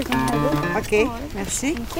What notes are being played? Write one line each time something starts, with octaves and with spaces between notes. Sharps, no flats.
C3
D3
D3
F3